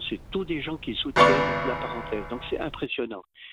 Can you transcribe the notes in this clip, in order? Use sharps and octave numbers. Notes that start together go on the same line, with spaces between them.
G#1 C#2 B3 D5 C#6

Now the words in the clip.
C'est tous des gens qui soutiennent la parenthèse. Donc c'est impressionnant.